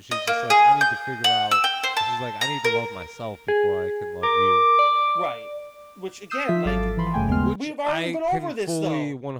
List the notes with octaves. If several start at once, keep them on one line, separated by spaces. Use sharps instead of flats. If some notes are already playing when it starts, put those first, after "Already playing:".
D#5
A#3
G#4
G6
F#5
E6
G5
C5
A5
A#5
A#4
G#4
A#4 D6
D5
D#6 E6 G6 C7 D#7 E7
F3 F4 E5 B6
G#1 F#3 A4 F5 D6 A6
E3 F3 B5 C6
G1 G2 C#3 A3 G5 G#5
D#2 C#3 G#3 B3 C6 F6